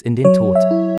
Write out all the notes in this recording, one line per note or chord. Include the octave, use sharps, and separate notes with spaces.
F#3 C#5
E5
E4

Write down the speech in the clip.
in den Tod.